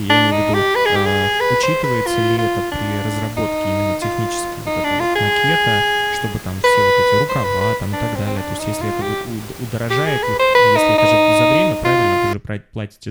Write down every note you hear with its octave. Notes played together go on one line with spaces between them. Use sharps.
D4
D#4
G4
B4
G#4
G4
G#4
B4
C5
B4
F4
F4
D4
D#4
F4
D#4
D4
F4
G#4
B4
C5
B4
B4
D4
C4
C4
D4
D#4
F4
G4
G4
G#4
B4
C5
B4
D#4
D#4
F4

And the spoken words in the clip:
Я имею в виду, э, учитывается ли это при разработке именно технической вот этого вот макета, чтобы там все вот эти рукава там и так далее? То есть если это удорожает ли, если это же за время, правильно, вы же платите